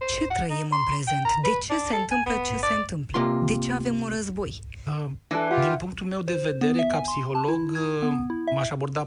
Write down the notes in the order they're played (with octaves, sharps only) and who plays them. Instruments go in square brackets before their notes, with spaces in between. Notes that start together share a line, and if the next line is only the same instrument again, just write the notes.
[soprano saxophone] C5
F#5
D#4
C6
G5
A#5
B4
D4
A4
G#5
B3
D5
[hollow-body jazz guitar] C3 A#3 F4 C6
[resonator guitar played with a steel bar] E3 [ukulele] D4 A4
[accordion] F4 G4 [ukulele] F#5
[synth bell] C5
B3
E5
G#5
C6
A5
E4
G#6
B3
E4
E5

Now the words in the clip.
Ce trăim în prezent? De ce se întâmplă ce se întâmplă? De ce avem un război? Uh, din punctul meu de vedere, ca psiholog, uh, m-aș aborda